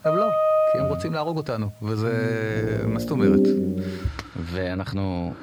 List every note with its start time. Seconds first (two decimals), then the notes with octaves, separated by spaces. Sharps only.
0.04 D#5
2.05 B2
2.49 A#1
3.17 F3 G3 B3 C4 D4 G4
3.57 F#2